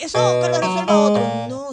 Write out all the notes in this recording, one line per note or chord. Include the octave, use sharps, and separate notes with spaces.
B2
F#3
G#3
A#2